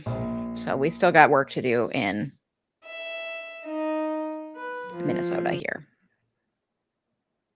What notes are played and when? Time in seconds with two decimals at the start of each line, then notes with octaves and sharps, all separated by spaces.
0.06 A#1
2.85 E5
3.63 D#4
4.54 B4
4.94 F3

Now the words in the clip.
so we still got work to do in Minnesota here.